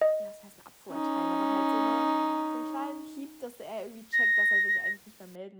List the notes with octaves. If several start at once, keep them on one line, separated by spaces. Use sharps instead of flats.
D#5
C#4 D#4
A#6